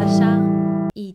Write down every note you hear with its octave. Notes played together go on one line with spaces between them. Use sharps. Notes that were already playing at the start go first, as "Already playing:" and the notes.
Already playing: A2 E3 G3